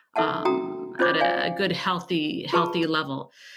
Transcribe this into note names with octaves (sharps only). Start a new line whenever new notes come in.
D#4 A4 E5 F#5 A5
F#4 G5 A#5 D#6
C#4 F4 C5 C#5 D6
D5 F5 G#5
F4 G#4 B4 A5 C#6